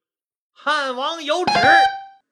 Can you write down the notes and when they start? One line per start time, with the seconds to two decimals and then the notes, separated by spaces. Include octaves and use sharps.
1.48 G#5
1.56 F5
1.64 G5